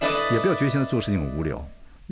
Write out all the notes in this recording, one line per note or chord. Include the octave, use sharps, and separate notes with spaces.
D4 E4 A4 B4 D5 D#5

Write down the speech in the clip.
也不要觉得现在做事情很无聊。